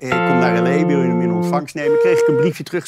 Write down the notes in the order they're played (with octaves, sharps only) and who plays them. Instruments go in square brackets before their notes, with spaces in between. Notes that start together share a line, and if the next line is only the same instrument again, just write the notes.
[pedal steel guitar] F3 A4 F5
[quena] A#4